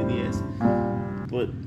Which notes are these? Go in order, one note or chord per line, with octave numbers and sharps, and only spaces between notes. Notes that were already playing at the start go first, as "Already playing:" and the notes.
Already playing: A2 G3 C5
A#2 G3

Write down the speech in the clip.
y 10. Pues,